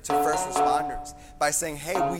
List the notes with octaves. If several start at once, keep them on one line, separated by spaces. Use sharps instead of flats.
D3
F#3
D3
C#3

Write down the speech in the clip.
to first responders, by saying, Hey, we